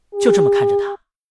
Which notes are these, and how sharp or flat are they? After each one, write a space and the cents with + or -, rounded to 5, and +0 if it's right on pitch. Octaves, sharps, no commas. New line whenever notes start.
G4 +45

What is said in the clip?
就这么看着他。